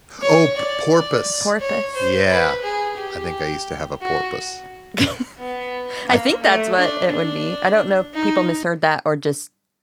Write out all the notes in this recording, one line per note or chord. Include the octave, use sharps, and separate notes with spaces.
C#5
D5
D5
C#5
C5
B4
G#4
G4
F#4
B3
A#3
A3
D4
D4
D#4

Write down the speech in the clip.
Oh, porpoise. porpoise. Yeah. I think I used to have a porpoise. I think that's what it would be. I don't know if people misheard that or just